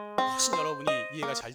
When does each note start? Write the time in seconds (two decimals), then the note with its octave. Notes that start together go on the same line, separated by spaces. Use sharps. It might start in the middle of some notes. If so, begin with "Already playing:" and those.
Already playing: G#3
0.18 C4
0.53 C5
0.87 D#5
1.23 A#3